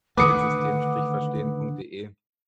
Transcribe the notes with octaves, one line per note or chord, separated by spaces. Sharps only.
D3 D#3 A3 B4 F#5 D6 D#6 C#7